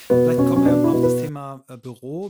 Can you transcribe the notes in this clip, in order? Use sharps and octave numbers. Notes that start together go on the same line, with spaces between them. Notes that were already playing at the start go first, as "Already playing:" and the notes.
B2 B3
B2 C#4
C#4
B2 D4
E4
B2
B4